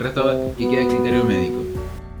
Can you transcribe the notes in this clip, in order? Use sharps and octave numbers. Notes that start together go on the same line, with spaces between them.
C3
B3 F#4